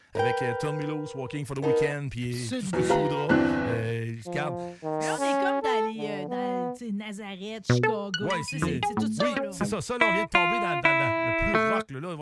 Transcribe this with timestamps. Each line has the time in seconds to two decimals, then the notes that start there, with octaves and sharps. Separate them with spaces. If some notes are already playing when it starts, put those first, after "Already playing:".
0.15 A#4 B4 G5
1.62 B3 D#4 A#4 A5
2.73 E2 B2
2.89 F4 G4 B4 F5 A#5
3.29 G1 E2 E3 C4 D4 F#6
4.27 F3
4.84 D#3
5.19 C#4
5.63 A4
5.98 D3
6.29 B3
7.70 B2
7.83 A4
8.14 F#6
8.30 B5
8.48 D#7
8.62 F2
8.83 G#4
8.97 A2
9.20 D5
9.36 C#4
9.61 G#2
10.01 E4
10.35 F4
10.85 E4
11.55 A3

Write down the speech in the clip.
avec euh, Turn Me Loose, Walking for the Weekend, puis tout ce que tu voudras. Euh, regarde, Mais là, on est comme dans les... dans, tu sais, Nazareth, Chicago. Ouais, c'est, tout ça, oui, là. C'est ça. Ça, là, on vient de tomber dans, dans- dans le plus rock. Là,